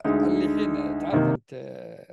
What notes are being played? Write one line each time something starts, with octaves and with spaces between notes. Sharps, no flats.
D2 D3 G#3 D#4
C3 D#3 A#3 D#4